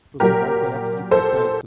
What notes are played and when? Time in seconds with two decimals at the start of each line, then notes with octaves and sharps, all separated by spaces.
0.20 A#2 F#3 G4 A#4
1.11 A4 C5